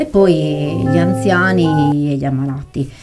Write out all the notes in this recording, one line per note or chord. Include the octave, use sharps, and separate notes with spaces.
G4 C5 D#5
D#3 G5
A2 C4
C5 G5 E6 A6
A#4
G5 G#5 C6 F#6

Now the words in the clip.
E poi gli anziani e gli ammalati.